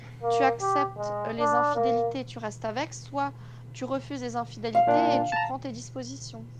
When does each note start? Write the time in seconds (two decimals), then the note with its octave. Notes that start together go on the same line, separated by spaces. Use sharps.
0.22 A#3
0.61 G4
0.97 G#3
1.39 D4
1.75 A#3
4.75 F5
4.87 A#2 D4
5.32 A5 A#5